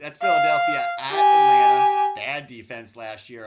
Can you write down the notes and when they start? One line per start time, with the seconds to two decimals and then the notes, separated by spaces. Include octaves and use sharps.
0.21 F5
1.12 G4 G#5